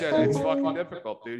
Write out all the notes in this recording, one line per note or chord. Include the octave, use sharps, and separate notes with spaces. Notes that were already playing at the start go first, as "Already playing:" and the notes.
D#4
B2
G#3
D3
C#4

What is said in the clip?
just it's fucking difficult, dude.